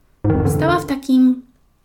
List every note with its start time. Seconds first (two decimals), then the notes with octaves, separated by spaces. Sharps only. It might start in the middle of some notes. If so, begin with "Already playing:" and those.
0.25 G#2
0.30 D#3
0.35 F2
0.40 D#3
0.45 D3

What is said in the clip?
Stała w takim